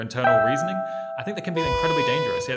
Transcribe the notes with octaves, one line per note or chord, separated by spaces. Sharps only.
E5 G5
B4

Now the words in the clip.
internal reasoning. I think that can be incredibly dangerous. Yeah,